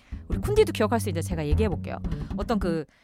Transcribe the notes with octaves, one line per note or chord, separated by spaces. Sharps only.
E2
G2
A#2
G2
E2
E2
F#2
E3
D3
A#3
G3
A#3
G3
G3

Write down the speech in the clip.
우리 쿤디도 기억할 수 있는데 제가 얘기해 볼게요. 어떤 그